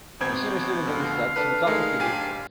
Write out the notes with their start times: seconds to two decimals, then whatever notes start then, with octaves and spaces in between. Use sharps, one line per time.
0.21 G#1 B2 C4 G#6
0.85 F1 D3 F5
1.36 D4 A4 B4
1.67 G#3 A3 D#4 A#4
1.99 F#1 D4 G4 G#5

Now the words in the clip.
אנשים יש להם איזה מושג שנקרא חסידות.